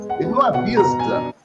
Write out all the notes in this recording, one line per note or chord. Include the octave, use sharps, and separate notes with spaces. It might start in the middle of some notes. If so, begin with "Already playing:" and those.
Already playing: G#3 B3
F#5
B3
B2 F#5
A#5
B2
G#5
D4